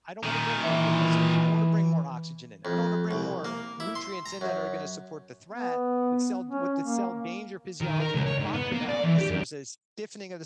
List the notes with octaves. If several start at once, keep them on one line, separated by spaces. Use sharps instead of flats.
A#2 D#3
E3 E5
F2
C2
A#3
E4
C6
A#5
F#2
B3
C#4
A#3
D#3
A#4
C#2
C#5
G#2
B3
A#3
D5
E3
G4
F#2